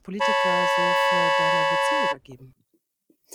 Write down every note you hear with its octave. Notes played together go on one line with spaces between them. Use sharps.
C#5 A5 B5